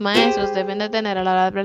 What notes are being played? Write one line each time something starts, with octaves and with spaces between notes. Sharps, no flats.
G4 G#4 C5 B5